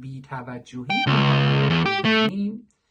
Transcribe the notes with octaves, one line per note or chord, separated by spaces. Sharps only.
G5
C#2
E2
G4
A3